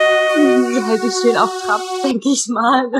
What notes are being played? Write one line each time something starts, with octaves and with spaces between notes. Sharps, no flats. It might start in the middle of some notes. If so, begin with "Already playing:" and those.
Already playing: F#4 D#5
F#4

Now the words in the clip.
Mhm, hält dich schön auf Trab, denke ich mal.